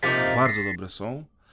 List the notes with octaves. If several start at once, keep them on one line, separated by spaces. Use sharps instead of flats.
C3 F3 A#3 D#4 A6 B6
A#6 C7